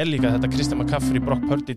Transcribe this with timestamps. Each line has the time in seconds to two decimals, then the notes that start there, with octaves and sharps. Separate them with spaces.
0.18 C2 C3 C4
0.54 C4
0.60 D4
1.02 C4
1.22 B3
1.43 D4